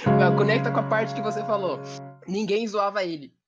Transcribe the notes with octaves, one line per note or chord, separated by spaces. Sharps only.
C#3 F#3 G#3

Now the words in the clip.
Conecta com a parte que você falou. Ninguém zoava ele.